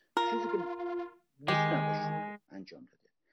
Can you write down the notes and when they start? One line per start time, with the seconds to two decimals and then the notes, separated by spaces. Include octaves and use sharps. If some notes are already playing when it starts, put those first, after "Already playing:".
0.17 F4 A#4
1.48 D#3 G#3 G4 G#5